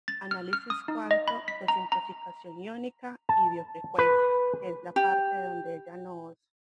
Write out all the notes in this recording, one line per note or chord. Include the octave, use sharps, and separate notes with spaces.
A6
F6
F6
D#6
D#4
D#5
B5
B6
A#5
A#5
A5
B4
G4